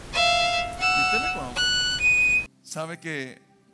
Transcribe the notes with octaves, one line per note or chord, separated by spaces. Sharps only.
E5 F5
F#5 E6
F#6
D#7